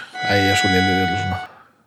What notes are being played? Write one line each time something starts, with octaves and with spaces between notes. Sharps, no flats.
F#5 G#6 B6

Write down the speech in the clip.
æ, ég er svo lélur í öllu svona.